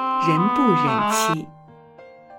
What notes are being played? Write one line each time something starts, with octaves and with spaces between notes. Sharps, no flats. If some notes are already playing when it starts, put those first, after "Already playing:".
Already playing: C4
B3
A3
G#3
A3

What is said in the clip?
人不忍欺。